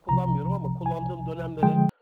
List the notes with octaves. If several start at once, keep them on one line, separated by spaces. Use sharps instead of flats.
C2 C3 F3 A#5
G#5
D3 F3 G#3 G5